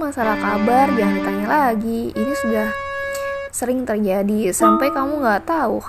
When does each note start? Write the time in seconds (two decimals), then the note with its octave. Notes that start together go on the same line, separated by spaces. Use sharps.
0.20 G3 D4
2.15 C#5
4.60 E4 E5 D#6 E6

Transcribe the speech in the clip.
masalah kabar jangan ditanya lagi. Ini sudah sering terjadi sampai kamu gak tahu